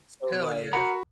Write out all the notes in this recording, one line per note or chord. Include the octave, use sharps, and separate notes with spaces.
F#4 A#4 F#5 A#5 B5